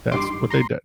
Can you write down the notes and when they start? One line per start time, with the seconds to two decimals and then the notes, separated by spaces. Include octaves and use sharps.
0.12 G2 D#3 G3 C6 D6
0.50 A#5 C6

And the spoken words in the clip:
That's what they did.